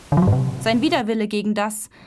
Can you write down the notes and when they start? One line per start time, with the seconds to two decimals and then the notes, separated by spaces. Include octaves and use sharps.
0.12 D3
0.17 F3
0.22 F#3
0.27 G#2
0.32 C3